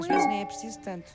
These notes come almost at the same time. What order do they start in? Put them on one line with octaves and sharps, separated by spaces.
D4 C#5 G#4 G5